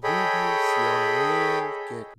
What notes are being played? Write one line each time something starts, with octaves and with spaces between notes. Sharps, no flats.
G#4 A4 C#5 D#5 G5 B5